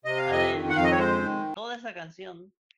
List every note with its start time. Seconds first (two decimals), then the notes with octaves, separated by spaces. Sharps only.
0.05 C3 D#5
0.18 F5
0.28 F2 D#5
0.52 D#3
0.69 F#5
0.75 F2 F5
0.84 D#5
0.92 C#5
0.98 G#3 C5
1.22 D#3